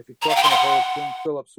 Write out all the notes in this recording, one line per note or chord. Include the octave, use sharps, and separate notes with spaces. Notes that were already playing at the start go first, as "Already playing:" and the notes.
A#5
F5
G5
C6
F#5